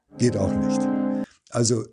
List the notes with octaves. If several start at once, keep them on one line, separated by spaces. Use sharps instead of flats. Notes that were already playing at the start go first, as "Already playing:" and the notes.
D3 G#3 C4